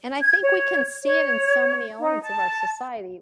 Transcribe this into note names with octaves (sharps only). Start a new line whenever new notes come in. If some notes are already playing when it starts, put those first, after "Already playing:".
G#6
C#5
C#5
D#4
A5